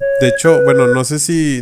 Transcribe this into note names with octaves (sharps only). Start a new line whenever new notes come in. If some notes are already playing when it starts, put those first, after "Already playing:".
Already playing: C#5
B4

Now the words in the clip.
De hecho, bueno, no sé si.